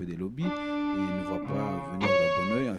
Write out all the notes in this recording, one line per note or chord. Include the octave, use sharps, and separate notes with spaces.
D4
C#3
C#5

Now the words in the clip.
et des lobbies et ne voient pas venir d'un bon oeil un